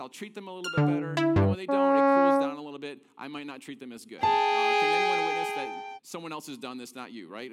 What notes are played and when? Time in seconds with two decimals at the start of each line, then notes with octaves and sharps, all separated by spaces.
0.64 F6
0.77 D3
1.17 E4
1.36 G2
1.69 C#4
4.23 G#4 G5 A5